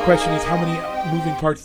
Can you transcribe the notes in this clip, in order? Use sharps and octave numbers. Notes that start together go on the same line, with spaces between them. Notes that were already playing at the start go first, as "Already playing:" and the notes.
Already playing: A#3 D#4 G#4
D#5
C4 G4
G5